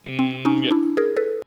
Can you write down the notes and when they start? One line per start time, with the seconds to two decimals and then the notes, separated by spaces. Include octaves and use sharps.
0.19 C4
0.45 C#4 D#4
0.71 D4 E4
0.97 G#4 A#4
1.17 A4 B4